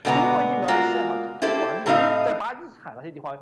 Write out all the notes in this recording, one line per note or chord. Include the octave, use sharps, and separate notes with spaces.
B2 D3 G#3 B3 F5 A#5
G#3 A#3 F4 F#4
E4 G4 A4 C5
A2 A3 C4 D#4 D#5 F5